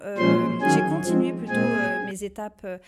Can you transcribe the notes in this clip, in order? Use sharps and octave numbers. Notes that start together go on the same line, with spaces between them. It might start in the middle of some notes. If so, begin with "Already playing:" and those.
A#2 F3 G#3 C#4 C5 C6
D#3 F#3 C#4 G#4 G#5
F3 G#3 C4
A#2 G#3 C4 G#4 G#5